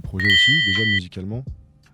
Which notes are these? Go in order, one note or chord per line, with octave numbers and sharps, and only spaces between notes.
A#6
B6
G7